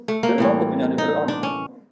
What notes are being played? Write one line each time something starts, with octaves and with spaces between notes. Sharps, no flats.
A3
A#3
A2 E3 G3
D#4
D4
C#4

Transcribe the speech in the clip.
dari sapa dunyane Fir'aun?